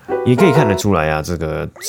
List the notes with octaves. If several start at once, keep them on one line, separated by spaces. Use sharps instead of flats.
F#4 G4 B4
G#4 A#4 E5 F5 A#5 C6
F#4 B4 E5 A5 A#5